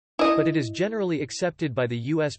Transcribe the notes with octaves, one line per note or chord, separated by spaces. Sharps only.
E4 D#5